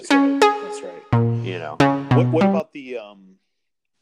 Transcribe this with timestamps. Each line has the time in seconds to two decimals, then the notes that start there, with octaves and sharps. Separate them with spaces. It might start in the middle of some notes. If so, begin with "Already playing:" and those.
0.10 C#4
0.42 G#4
1.13 A#2
1.80 C#3
2.11 B2
2.41 G3